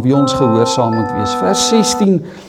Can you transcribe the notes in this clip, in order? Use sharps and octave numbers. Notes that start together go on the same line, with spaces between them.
C4 E6
A5
A5
B3 A6
E6
A5
A5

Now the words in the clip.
wie ons gehoorsaam moet wees. Vers 16